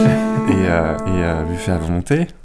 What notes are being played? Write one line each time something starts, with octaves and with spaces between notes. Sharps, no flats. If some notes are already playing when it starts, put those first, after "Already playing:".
Already playing: A3